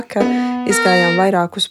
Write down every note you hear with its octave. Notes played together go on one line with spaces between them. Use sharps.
B3
A#4